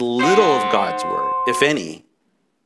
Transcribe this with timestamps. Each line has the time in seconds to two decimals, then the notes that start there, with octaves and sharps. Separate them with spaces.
0.21 C5 F#5